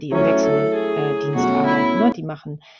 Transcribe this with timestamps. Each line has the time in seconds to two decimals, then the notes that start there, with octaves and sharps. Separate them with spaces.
0.12 F#3 A3 C#4 E4
0.42 A4
0.73 G#4
1.34 B2 F#3 A3 C#4 F#4
1.65 E4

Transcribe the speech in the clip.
die im Wechseldienst arbeiten. Ne? Die machen